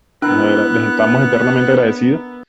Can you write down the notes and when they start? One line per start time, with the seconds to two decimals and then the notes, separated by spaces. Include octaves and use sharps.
0.22 B3 D4 E4 A#4 F#6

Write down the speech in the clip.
les, estamos eternamente agradecidos.